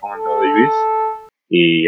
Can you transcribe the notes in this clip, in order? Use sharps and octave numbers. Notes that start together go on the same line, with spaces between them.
A4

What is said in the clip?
comentado Luis y